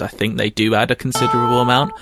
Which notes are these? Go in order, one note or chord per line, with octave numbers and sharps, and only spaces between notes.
A4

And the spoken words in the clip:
I think they do add a considerable amount.